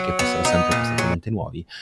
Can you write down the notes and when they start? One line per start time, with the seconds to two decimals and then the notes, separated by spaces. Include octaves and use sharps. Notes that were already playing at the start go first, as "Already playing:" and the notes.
Already playing: F#3
0.19 B3
0.45 D#4
0.71 A#2
0.98 F#3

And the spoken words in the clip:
che fossero sempre costantemente nuovi